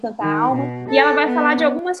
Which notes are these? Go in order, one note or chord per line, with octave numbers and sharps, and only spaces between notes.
D#3
B2
A4
B3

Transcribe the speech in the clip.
tanta alma. E ela vai falar de algumas